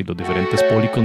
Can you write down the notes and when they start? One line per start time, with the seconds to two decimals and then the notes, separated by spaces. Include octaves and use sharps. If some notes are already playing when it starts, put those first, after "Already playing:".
0.19 A3 F#4 G5
0.57 C#5